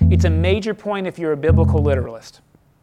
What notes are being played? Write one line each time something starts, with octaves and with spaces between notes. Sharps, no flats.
F2 E3 A3
F2 C3 G#3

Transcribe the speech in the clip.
It's a major point if you're a biblical literalist.